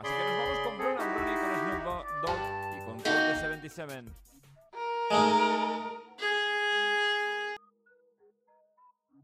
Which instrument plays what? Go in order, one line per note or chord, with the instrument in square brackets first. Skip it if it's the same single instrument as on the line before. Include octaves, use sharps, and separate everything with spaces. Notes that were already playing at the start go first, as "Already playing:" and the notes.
[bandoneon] C#3 G#4 D5 B5 C6
C4 G#4 A4
D#4 E4 F#4 G4
[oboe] D5
[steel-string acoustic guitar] G2 [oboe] A5
[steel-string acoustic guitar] A#3 D#4 F#4 [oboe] G5
[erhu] A#4
[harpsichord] G#3 A3 D#4
[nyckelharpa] G#4